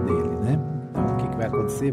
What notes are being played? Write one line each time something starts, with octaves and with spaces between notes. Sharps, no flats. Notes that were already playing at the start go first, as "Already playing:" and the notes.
Already playing: B2 F#3 A#3
G#4
C#2 B2 F#3
G#4